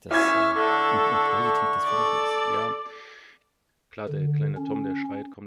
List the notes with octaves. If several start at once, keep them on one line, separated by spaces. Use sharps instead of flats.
C#4 E4 E5 C#6 D6 F6 G#6
D3 A4 C#6
A4 D5
D3
C#4